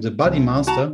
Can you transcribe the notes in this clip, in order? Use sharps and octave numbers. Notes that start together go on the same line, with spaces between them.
C2 E5
F#4 A5 A#5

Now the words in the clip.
the buddy master